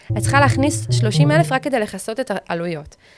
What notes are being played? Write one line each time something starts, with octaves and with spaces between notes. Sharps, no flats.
A2
A2
A2
A2
A2
B2
D#3
C#3
D#3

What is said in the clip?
את צריכה להכניס 30 אלף רק כדי לכסות את העלויות.